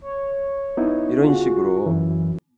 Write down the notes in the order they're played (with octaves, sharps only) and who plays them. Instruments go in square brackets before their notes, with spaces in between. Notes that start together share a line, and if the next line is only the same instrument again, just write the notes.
[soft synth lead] C#5
[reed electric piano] B3 D#4 E4
[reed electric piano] F4 G#4 [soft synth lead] F#4
[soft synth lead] F#2 [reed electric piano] E3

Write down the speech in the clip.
이런 식으로